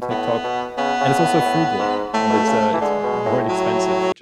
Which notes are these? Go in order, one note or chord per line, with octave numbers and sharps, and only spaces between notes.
B2
A2 B3
B2
C#3 B3
C#3
B2
A2
B2
A2
G#2
A2 A3
B2
C#3
E3
D3 G#3
B2
A2
F#3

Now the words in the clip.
TikTok, and it's also frugal and it's Mm. uh, it's more inexpensive, which